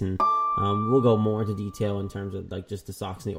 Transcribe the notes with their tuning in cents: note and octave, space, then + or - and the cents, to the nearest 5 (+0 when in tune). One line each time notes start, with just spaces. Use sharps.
D6 +0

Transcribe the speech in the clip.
And um, we'll go more into detail in terms of like just the Sox and the